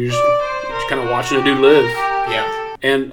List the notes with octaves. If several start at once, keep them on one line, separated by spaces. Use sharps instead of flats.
D5
C5
A#4
F#4
G4
A#4
G4
A4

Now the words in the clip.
you're just just kind of watching a dude live. yeah And,